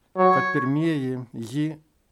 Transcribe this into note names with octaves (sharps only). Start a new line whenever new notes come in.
F#3 C#5